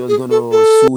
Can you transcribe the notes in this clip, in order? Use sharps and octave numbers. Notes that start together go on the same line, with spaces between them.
G#4
A4
A4